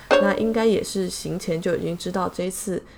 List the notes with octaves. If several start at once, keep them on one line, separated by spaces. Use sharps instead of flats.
D4 C5 C#5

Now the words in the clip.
那应该也是行前就已经知道这一次